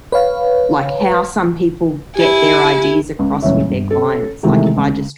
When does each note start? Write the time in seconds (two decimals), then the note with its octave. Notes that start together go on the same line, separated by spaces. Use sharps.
0.12 B4 C#5 F5
2.15 E4 G4 G#5
3.19 C#2
3.42 D#1 C#2 E3 C#5 E5
3.70 G1
3.91 C#4 A4
4.43 C3 D#3 E3 G#3 A3 E4
4.76 C#2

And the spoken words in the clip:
like how some people get their ideas across with their clients like if i just